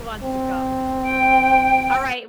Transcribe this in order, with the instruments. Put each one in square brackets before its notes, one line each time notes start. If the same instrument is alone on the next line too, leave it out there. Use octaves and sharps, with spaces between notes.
[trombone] C4
[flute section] G5